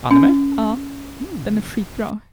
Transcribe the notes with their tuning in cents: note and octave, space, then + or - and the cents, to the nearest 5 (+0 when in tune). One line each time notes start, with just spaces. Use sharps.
C#4 +10